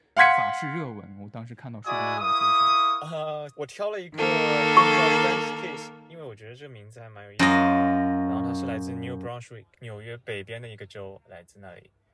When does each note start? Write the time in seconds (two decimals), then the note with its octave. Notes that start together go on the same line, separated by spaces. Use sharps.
0.17 F5 F#5 C6 G#6 B6 C#7
1.86 G#3 E4 F#4 D5 G#5 D#6
2.20 A#3 E4 C#6 D#6
4.16 D#3 A#3 A4
4.77 C#6
7.39 F#2 F4 D#5